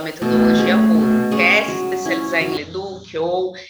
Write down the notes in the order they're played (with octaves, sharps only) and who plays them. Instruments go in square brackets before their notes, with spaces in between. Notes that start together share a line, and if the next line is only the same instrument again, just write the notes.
[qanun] B2 [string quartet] A3
[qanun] G#3 C#4 G#4 [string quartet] A3
[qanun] B2
G#3 C#4 G#4
F#3
C#4 E4
F#3